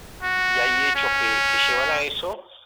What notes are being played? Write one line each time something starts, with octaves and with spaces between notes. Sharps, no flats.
F#4
C#4